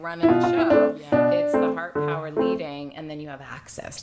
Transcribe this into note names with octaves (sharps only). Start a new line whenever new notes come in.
E4
B2 F4
F4
E4
A3 C4 D4
B2 D4
A3 C4
D3
A3 C4